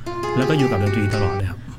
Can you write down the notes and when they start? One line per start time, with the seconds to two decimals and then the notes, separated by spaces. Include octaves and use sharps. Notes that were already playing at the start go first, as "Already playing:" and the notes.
0.06 F4
0.23 G#4
0.42 G4
0.59 G4
0.86 F#4
1.13 G4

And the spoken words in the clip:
แล้วก็อยู่กับดนตรีตลอดเลยครับ